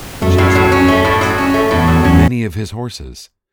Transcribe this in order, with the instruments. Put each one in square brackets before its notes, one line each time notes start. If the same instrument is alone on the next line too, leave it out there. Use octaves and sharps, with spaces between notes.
[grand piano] F#2 [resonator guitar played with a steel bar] A3
[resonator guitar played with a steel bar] A2
F#3
C#4
A3
A2
F#3
C#4
A3
[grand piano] E2 [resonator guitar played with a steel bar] A2
[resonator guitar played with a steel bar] F#3
[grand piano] E2
[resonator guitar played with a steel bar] C#4